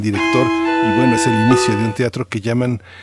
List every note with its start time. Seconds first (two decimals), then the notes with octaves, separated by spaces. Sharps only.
0.13 E4 G#5 C6
0.65 B4 A5
1.51 F#4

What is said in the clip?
director y bueno, es el inicio de un teatro que llaman